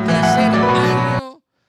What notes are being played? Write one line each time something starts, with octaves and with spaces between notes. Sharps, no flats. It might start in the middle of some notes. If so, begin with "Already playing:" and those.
Already playing: A2 F#3
E3
E3 F#5
A2
F#3 D5
B4
B2
F#3
F#3